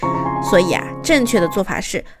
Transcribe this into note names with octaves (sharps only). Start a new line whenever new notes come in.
C#3 F3 C4 E4 A#5 C#6
A#5 C#6
G#5 C6
G#5 C6
A#5 C#6
G#5 C6